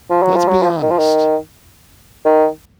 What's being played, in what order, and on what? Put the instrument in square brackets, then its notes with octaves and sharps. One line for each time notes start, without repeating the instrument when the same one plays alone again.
[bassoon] F3
F#3
F3
F#3
F3
D#3
F3
D#3
D#3